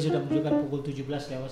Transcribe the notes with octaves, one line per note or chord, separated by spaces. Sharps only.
F4
D#4
D4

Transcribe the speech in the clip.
sudah menunjukkan pukul 17 lewat